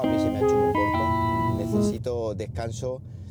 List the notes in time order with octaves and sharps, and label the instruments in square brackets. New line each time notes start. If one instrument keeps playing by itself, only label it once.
[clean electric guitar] C4 [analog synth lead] D#4
[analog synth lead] G#4
[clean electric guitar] D#4 [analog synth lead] B5
[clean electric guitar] A#2 E4 G5
[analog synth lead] G#3